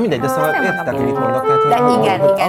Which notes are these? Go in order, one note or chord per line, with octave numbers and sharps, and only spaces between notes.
C4
G5
C#3
C4
A4
B3
A2
G3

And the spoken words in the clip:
mindegy, de szóval értek, mit mondok. Tehát, hogy, de hogy, igen, hogy, igen,